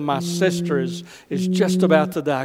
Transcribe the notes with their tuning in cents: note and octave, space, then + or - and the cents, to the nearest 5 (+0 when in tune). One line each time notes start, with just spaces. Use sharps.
F3 -15
F#3 -10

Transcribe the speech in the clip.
My sister is, is just about to die.